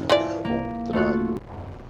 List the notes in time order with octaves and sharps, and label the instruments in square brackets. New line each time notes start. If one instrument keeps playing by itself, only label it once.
[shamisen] E3 F3 D5
[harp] A#3
A3 F4 F#4